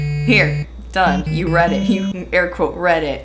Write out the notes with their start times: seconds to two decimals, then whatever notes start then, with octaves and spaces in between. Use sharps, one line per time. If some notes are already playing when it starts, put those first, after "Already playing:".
Already playing: D3
1.06 F#3
1.27 D#3
1.47 D#3
1.68 G3